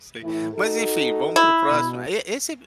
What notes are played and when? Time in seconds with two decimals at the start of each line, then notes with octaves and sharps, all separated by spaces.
0.23 A2 E3 E4
0.54 D#4 F#4 A4
1.36 E4
1.70 B2